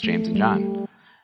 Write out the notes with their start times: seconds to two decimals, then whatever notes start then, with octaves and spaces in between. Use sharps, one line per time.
0.04 A3
0.35 G3